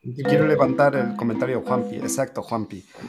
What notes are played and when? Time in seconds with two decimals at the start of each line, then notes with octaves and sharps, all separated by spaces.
0.25 G#3 B4
0.34 C5
0.41 B4
0.61 C4 E4
0.96 G#3
1.31 C4 E4
1.66 G#3 B4
2.02 C4 E4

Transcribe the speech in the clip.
quiero levantar el comentario Juanpi. Exacto, Juanpi.